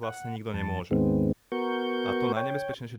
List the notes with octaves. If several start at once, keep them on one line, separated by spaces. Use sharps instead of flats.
F#5
F2 A5
D#2 G#2 D#3 G#3 B3 C4
B3 F#4 A#4 C#6 G6
C#5 G5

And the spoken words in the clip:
vlastne nikto nemôže. A to najnebezpečnejšie,